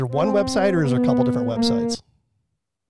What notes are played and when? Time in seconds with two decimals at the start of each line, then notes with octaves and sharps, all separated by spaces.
0.12 C4
0.83 B3
1.53 A#3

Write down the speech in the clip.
Or one website or is there a couple different websites?